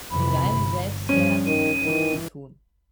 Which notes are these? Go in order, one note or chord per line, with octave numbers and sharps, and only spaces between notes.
F2 C3 E3 B5
G1
G2 F3 G3 C#4 D#7
G2 D#3 D#7
D#3 E3